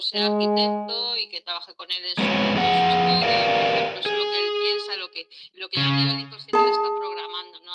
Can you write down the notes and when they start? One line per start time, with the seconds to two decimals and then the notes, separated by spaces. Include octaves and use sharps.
0.15 G#3
2.18 G#3 B3 C4 F#4 B4 C#5
2.55 F2 G#4 F#5
3.22 F#4 G4 A#4 B4 D5 F5
4.06 G#4
5.77 C#3
6.53 G#4 A5